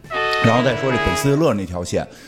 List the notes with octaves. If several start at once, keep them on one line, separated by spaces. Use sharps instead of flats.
F#4 A4 D#5
D3 E4 A#4
G#4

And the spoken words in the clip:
然后再说这本斯蒂勒那条线，